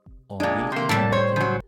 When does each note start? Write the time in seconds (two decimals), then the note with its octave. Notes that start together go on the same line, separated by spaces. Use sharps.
0.40 A#2 G#3 D4
0.72 C3 A#3 C6
0.89 A2 G3 A5
1.12 C5 C#5
1.36 C#3 F#3